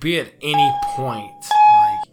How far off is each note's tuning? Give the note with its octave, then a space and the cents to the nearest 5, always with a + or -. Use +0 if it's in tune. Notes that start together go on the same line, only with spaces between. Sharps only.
G#5 -30
G#5 +30